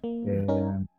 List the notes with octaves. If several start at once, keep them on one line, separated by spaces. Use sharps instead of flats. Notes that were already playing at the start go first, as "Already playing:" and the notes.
A#3
C#4 D#4 A#4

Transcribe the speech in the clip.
é